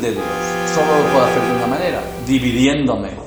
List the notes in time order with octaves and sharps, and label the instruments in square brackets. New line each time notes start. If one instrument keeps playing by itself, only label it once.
[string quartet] F3 B3 G5 [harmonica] F4 G#5 D#6 [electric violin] G4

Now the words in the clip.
de Dios. Solo lo puedo hacer de una manera, dividiéndome,